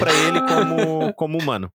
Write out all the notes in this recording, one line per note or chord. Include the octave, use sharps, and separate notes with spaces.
C4
G#4
C4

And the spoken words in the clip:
pra ele como, como humano.